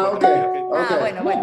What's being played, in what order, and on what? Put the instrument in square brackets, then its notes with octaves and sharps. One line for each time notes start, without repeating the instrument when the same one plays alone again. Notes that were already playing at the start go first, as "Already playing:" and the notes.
[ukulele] F#4 F#5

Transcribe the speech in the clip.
Ah, ok, tranquilo, que- ok. Ah, bueno, No, bueno.